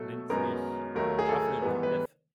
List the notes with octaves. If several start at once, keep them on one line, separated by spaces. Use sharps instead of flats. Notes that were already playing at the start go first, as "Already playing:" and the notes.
Already playing: B2 F#3 A3 A4
F#2 D#3 G#3 B3 A#4
D#2 D#3 F#3 A3 A#4
G#4
A4
G#2 E3 G3 B3
B4